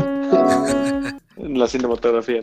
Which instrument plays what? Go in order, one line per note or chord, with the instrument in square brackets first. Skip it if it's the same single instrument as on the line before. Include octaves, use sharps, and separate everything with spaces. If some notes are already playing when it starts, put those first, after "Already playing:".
Already playing: [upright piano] C#4
[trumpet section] G#3 B3 F#4 E5
[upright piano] C#4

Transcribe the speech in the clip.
en- en la cinematografía.